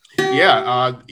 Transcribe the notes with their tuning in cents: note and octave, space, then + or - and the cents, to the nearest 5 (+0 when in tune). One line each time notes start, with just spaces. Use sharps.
G4 -40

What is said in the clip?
Yeah, uh,